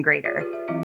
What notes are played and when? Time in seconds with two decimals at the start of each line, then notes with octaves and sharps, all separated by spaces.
0.25 F4 G#4 C#5 D5
0.40 F4 G4 B4
0.53 E5
0.68 E3 F#3 C4 E4 D#5 E5